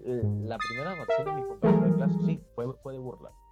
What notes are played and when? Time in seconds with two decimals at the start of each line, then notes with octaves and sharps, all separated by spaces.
0.22 G#2
0.60 D#6 A6 C7
1.08 A#4 E5
1.26 G4
1.63 E3 F#3 G3 A3 G#4 A#4